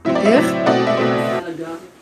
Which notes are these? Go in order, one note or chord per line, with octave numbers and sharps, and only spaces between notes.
A2 F#3 C4 E5
D5
E5
A2 F#3 C4
B2 A3 C4 D5 F#5
E5
B2 A3 C4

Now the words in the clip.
איך? למה היא כעסה על הגר?